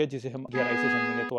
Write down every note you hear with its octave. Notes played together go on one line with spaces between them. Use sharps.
B3 G#4